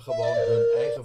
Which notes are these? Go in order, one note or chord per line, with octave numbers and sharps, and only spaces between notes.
E5
D5
A#4
D5